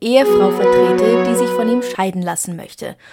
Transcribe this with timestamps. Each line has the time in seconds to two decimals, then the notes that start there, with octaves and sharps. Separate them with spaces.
0.22 F#3 B3 G#4
0.61 B4
1.00 C#5
1.38 B4